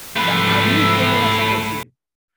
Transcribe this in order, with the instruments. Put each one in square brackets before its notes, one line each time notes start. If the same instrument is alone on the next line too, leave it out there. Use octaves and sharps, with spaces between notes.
[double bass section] C2 G#2 F3 [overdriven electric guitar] A3 B4